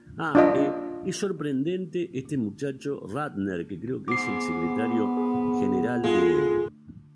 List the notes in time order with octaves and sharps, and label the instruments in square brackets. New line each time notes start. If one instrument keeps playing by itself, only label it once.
[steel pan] D4 F4 D#5
[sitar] G#2 [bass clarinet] B3 [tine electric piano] D6 C7
[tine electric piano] G#4
[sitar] G#3 [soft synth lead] F4 [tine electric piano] G#4 A4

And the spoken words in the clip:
Ah, eh, es sorprendente este muchacho Ratner, que creo que es el secretario general de,